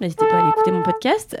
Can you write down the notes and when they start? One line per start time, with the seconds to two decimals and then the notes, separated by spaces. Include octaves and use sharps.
0.20 A4
0.56 A4